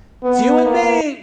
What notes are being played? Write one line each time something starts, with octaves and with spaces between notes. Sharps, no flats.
B3
A#3